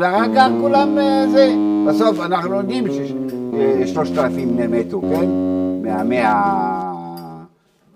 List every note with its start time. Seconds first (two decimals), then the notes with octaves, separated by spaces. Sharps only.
0.17 A2
0.46 A#2
0.75 G#2
2.45 B2
2.66 B2
2.88 C#3
3.09 C3
3.31 B2
3.52 A#2
3.73 F#2
3.94 F2
5.02 F#2
5.87 F#2
6.16 F2
6.44 E2